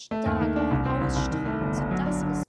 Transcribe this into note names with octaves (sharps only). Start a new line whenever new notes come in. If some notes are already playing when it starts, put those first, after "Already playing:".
A3
D#2
D#3
D4
C2
C4
C2
C2
D#3
A3
G1
G1
F#3
D4
D3